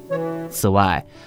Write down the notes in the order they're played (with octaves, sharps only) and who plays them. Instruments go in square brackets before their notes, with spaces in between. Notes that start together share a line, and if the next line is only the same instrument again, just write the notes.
[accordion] E3 C#5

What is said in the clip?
此外，